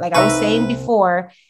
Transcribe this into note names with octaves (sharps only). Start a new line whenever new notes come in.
C2 D#4 B4 E5 F5 A#5 C#6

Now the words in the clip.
Like i was saying before